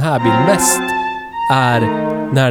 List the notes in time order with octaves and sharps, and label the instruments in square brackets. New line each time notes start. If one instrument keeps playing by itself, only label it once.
[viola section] F#3 C4 F4 A#5
A5
A#5
D#3 A3 D#4